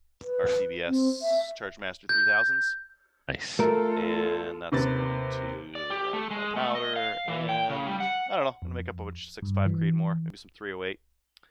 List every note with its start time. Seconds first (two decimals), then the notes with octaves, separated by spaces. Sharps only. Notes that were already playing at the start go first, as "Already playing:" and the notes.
0.22 B4
0.88 C4
1.22 E5
2.09 G6
3.59 A3 F4 A4 A#4
4.72 D#2 C3 B4 A6
5.75 D5
5.90 G4
6.13 A3
6.31 G#3
6.56 A3
6.75 D#5
6.96 F5
7.28 E3
7.49 G5
7.69 C#3
7.86 G3
8.00 F#5
8.62 F2
9.42 G2
9.66 E3